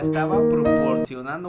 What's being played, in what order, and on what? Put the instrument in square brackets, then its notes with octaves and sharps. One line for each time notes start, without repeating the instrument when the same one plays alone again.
[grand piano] D#3
A#3
D#4 D#5